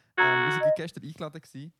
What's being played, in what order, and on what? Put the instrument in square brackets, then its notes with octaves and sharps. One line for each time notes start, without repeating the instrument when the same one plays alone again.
[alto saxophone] F#4 [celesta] A#5 E6 G#6
[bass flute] D#5